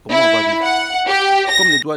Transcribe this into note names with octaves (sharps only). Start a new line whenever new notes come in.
E4
F#5
G4
A#6